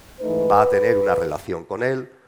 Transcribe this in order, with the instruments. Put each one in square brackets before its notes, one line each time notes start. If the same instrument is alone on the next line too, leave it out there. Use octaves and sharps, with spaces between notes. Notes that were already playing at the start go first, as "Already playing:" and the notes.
[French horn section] G#2 E3 A3 D#4 B4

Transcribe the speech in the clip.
Va a tener una relación con él,